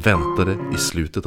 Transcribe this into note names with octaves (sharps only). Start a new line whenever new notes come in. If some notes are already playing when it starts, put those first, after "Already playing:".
F3 C6
C#3
F6